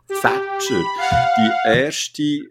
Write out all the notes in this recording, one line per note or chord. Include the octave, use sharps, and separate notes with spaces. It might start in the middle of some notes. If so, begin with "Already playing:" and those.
G4
B5
F5 F#5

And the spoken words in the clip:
Thatcher, die erste